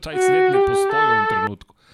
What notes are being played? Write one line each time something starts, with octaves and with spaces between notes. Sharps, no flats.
F#4
G4
A4